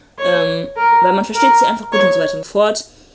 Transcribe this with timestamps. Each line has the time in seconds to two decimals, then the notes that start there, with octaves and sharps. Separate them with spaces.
0.19 C#5
0.77 A#4
1.35 A#4
1.93 C#5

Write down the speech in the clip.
Ähm, weil man versteht sich einfach gut und so weiter und fort.